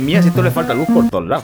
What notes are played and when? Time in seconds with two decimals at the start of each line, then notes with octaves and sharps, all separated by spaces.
0.14 F3
0.35 B2
0.56 B3
0.70 F5
0.89 A#3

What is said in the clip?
mía, si esto le falta luz por todos lados.